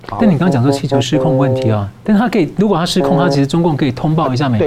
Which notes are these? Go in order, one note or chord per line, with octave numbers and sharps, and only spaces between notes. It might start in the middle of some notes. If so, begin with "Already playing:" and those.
C3
C#3
C#3
C#3
C3
C#3